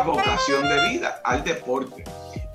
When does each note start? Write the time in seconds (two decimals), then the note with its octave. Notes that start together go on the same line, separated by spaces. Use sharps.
0.18 G4
0.22 G#4
0.36 C5
0.49 C#5
0.63 F5
0.77 F5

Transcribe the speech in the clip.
vocación de vida al deporte.